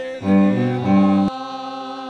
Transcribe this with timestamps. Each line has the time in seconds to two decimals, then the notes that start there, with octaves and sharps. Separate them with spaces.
0.22 G2
0.53 B2
0.83 G2